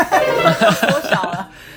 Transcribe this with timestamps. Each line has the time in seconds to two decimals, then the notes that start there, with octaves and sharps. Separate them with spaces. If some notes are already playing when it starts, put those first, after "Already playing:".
0.13 D5
0.21 C5
0.30 A#4
0.38 E5